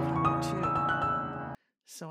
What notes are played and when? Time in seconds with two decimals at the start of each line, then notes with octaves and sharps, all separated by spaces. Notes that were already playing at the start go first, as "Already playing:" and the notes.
Already playing: E2 C#3 E3
0.16 C#6
0.25 D#6
0.63 E6
0.76 E6
0.89 F#6
1.02 E6